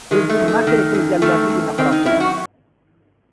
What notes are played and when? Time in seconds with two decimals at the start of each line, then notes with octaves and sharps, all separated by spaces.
0.11 D#3 G#3
0.30 A3
0.40 F#2
0.48 A3
0.67 D#3
0.94 F#2
1.22 D#3 A3
1.50 F#2
1.78 D#3 C4
1.92 D#4
2.05 F#2 E4
2.20 F#4